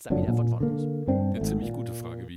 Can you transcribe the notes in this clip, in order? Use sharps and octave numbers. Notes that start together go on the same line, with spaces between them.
F#1 F2 F#3 D4
A#2
D3 A#3
G2 C4 D4
G#1 A3
A#2